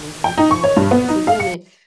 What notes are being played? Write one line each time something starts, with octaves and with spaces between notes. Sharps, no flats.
G5
D#4
C#6
C#5
G2
B3
D#4
F5
C#7